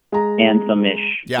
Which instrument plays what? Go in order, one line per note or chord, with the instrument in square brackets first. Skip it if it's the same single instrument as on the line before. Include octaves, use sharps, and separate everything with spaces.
[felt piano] G#3 A#5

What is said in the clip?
anthem-ish, Yeah.